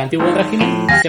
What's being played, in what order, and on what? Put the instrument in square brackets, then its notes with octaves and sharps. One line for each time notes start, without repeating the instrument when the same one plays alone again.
[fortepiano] G#1 D#3
[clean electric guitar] A2 [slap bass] F3
[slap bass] D#2 F#3 [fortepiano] G4 F5 G#5 [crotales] A#6